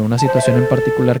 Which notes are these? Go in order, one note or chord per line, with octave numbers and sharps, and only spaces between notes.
A5
C5
E5
C5
A4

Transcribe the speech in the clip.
una situación en particular